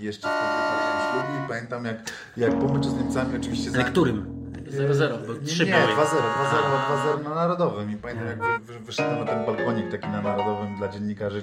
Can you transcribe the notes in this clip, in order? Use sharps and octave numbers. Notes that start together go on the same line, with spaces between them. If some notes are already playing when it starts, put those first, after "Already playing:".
D4 F4 F#4 D#5 B5 F6
E1 A#3 C#4
G#4 C#5 A#5 F6 F#6
G#2
A#1
G#2
A#4
C#2 D3 A#4 D#5 D#7
F#4 A4 A#4 D5 E5 F#5
F3 G#4 C#5 A6
E2
G3 B4 D#5 F#5
F#5 A#5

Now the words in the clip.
Jeszcze wtedy paliłem szlugi i pamiętam jak, jak po meczu z Niemcami oczywiście... Ale którym? 0-0, bo 3 Nie, 2-0, 2-0, 2-0 na Narodowym i pamiętam jak wy, wy, wyszedłem na ten balkonik taki na Narodowym dla dziennikarzy,